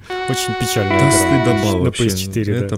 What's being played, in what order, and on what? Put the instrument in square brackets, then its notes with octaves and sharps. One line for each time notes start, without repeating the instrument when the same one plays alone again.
[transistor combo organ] F#4
[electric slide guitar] E4